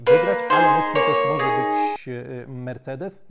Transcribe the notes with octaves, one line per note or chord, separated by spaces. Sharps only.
A#3 B4
D#4 G#4 C5
A#3 C#5
D#4 G#4